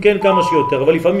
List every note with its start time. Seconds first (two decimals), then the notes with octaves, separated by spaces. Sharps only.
0.21 A5
0.27 D#6
0.32 B5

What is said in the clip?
כן כמה שיותר, אבל לפעמים